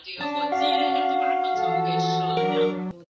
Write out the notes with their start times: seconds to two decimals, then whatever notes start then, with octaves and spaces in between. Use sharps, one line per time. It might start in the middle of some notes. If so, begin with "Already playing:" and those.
0.21 C#4 D4 A5
0.52 F#4 F5
1.55 E3 F3 A4
2.37 F#3 D4 A#4